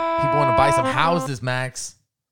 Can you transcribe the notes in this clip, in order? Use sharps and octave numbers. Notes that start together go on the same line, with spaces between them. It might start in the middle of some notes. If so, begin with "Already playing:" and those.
Already playing: E4
C4
D4
C4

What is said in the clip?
People want to buy some houses, Max.